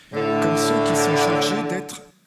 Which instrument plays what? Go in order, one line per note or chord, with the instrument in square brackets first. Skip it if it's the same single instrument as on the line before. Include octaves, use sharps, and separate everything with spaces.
[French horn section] A2 [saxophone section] D3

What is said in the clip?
comme ceux qui sont chargés d'être,